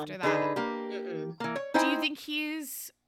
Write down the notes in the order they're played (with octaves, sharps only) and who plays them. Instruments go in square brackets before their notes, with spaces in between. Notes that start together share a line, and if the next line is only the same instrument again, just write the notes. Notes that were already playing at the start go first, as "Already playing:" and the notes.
[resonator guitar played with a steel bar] D3 D#4 G#4 B4
A#3 G4
E3 A#3
C#5
D#4 E4 C5 D#5 G5 G#5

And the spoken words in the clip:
after that. Mm-mm. Do you think he's